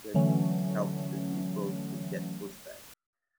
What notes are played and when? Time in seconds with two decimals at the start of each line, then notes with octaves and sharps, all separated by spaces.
0.14 D3 E3 F#3 A3 C#4